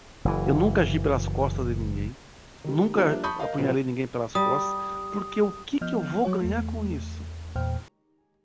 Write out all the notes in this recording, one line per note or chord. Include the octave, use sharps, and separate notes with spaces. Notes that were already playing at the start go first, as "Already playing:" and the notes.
F#1 E3
D#3 G3
F3 G3 A#3 D4 D5 E5
A5 B5 C#6 D#6 G6
A#4 D#5 F5
A#2 F3 F#3 B3 C#4
G3 D#6
F3 B3 D#5 F6 G6
F#3 F#4 C#5
E2 A3
E2 A#2 C5 G5 F6